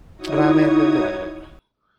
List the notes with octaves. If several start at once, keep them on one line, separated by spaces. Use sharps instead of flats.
D#4 E4 F#4 C#5 D#6 G#6